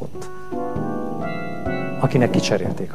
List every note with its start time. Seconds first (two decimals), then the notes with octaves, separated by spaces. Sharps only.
0.15 F#4
0.51 B3 D4 F4 F#4
0.76 A#2 D#3 G#3 G4
1.20 F3 E5 F5
1.66 C#3 F#3 C4 F#4 E5 F#5
2.16 F#3 G#3 C#4 E4